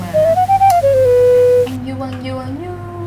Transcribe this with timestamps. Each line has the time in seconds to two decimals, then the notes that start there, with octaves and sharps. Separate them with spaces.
0.14 D#5
0.25 E5
0.36 F#5
0.48 G5
0.60 G5
0.71 F5
0.82 C#5
0.94 C5
1.05 B4